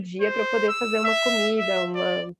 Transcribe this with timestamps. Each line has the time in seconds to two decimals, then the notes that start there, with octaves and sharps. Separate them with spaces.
0.21 C5
0.68 E6
1.04 E5
1.59 E5
1.95 D5